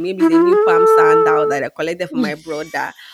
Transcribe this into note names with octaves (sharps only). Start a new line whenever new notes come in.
E4
E4
F4
G#4
A4